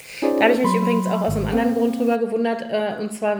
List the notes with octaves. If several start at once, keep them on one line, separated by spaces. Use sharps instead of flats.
C#4 D#4 F4 G#4 C5 D5
F#3 B5 C6
G#1
A#3 C4